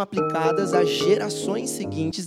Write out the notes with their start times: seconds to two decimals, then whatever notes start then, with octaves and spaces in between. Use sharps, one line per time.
0.17 D#3 A#4
0.45 A#4
0.58 A#3 C#4 F4
0.73 G#4
1.01 D#3 G#4
1.42 A#3 C#4 F4
1.84 G2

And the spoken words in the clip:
aplicadas às gerações seguintes